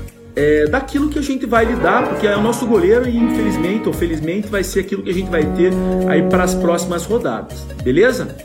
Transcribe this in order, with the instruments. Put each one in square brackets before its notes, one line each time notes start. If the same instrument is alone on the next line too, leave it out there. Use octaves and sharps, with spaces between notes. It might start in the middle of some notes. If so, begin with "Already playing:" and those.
[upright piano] B3 G4 A4 B4 C5
G4 B4 C#5 D5 G#5 A#5
C#2 D4 D#4 A4 C5 D#7
C#3 E3
[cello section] F#3 B3 D#4 A4
[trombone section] A#1 F#2 F#3